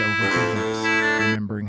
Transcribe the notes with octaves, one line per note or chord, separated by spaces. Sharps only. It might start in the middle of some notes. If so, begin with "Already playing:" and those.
Already playing: E4
G2
F2
A2
E4
D4
E4